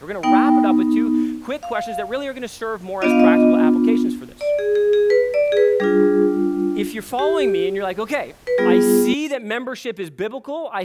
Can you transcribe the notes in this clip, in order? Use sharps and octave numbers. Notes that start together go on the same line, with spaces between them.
B3 D#4 G5
F5
B3 D4 F4 D#5
F5
D#5
D5
G#4
G#4
G#4
B4
D5
G#4
B4
G3 D4 F4 G#4
G4
B4
G3 B3 F4 G#4